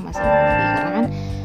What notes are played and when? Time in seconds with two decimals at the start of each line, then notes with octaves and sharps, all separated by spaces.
0.15 G2 G3 A#3 C4 A5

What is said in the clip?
masih Novi karena kan